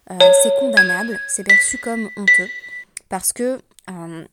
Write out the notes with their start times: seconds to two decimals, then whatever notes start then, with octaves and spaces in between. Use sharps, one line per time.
0.20 C#5
0.77 G#6
1.50 B6
2.28 B6